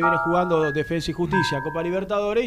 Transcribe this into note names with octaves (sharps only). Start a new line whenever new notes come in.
E5 G#5 A#5 D6 E6 F6
G#6
A#5 B5 G6 G#6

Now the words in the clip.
viene jugando Defensa y Justicia, Copa Libertadores